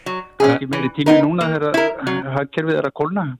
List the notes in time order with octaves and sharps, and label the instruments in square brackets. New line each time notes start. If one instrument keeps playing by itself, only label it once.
[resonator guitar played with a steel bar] F#3
C#4 G#4
E3
B3 D#4 A#4
A#3
E4 A#4
F#3